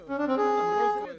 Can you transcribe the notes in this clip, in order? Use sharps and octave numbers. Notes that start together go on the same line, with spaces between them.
C#4
D4
C4
G#4